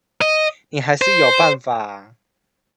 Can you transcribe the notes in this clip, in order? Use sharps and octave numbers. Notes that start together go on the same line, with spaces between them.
D#5
C5